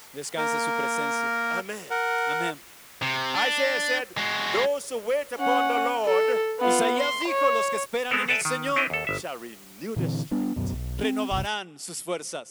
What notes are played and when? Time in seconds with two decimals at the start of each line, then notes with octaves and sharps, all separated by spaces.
0.38 A#3 A#4
1.91 A#4 F#5
3.03 C3
3.35 D4
4.18 G#3 F#4
5.39 C#4 F#5
6.05 A4
6.60 B3 F4
6.99 C6
7.28 C#5
8.10 G#3 B3 C4 A4 A#4 C5
8.29 A4 B4 D5 E5 G#5 A5
8.45 D#3
8.76 C4 D4 E4 A#4 D#5
8.90 D#2 A4
9.07 G1 E5
9.96 A#2 D3 E3 C4
10.31 G3 B3 D4
10.56 D1 A1 F#2 B2
10.73 B1
11.03 C4
11.31 F#1 C2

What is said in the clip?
Descansa en su presencia. Amen. Amén. Isaiah said, Those who wait upon the Lord Isaías dijo, los que esperan en el Señor shall renew their strength. renovarán sus fuerzas.